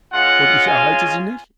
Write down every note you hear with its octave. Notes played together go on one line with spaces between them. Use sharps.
G#3 C#4 F4 F#5
G#5